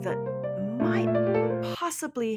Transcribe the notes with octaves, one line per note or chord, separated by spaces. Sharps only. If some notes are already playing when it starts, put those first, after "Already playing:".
Already playing: C3 G3 A#3
A#4
C5
D5
A#2 A3
E5
D5
G4
A4
A#4
C5